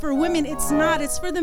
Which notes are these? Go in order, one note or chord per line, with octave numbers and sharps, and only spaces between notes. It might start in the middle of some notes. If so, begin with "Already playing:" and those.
Already playing: G#3
D#2 F#5
D#2
C#5
G#3 D#5
B3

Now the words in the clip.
for women, it's not, it's for the